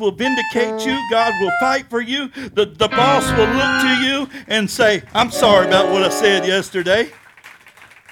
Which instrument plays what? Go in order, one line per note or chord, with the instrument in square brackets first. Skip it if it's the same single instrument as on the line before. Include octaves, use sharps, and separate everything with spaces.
[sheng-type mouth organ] A5
A3
A#5
A5
F5
[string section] D3 A3 D#4 [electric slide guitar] C4 [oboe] E5
[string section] G#1 D#2 [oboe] B3
[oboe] G4 [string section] G#5 F6 F#6
[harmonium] G#3 D4 F#4 C#5 D5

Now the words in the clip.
will vindicate you. God will fight for you. The, the boss will look to you and say, I'm sorry about what I said yesterday.